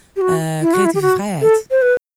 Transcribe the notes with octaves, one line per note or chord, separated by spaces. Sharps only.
G4
F#4
E4
F#4
E4
G4
F#4
A4
C5
B4